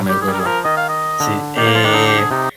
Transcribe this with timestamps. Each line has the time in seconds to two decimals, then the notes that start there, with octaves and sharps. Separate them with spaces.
0.09 G3 G4
0.21 G#4
0.28 G3
0.34 A#4
0.40 G#4
0.46 F3 A#4
0.64 D#3 D#5
0.77 F5
0.89 D#5
1.20 D3
1.57 D#3 G4
1.66 A#3
1.75 F3 F4
1.85 D#3 D4
1.94 D3 D#4
2.07 G4
2.19 G#4
2.31 C3 D#4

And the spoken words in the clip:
a me quella. Sì, e